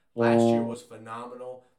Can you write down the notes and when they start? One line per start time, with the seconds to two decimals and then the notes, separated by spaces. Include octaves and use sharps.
0.18 A#2